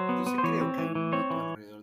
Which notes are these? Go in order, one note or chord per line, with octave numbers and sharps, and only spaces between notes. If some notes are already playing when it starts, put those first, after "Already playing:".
Already playing: F#3 C5
B3
B3
C5
E3 C#5
C4
E3
E3
C4 C#5
E3